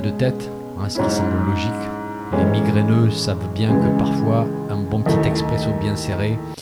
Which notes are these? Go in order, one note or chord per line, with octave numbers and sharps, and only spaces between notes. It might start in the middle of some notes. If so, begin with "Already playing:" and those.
Already playing: B2 G#3 C#4
G#2 F#3 C#4 E4
A2 E3 G#3 C#4
C#2 C#3 E3 G#3
D#2 D#3 A3 E4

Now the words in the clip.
de tête, hein, ce qui semble logique. Les migraineux savent bien que parfois un bon petit expresso bien serré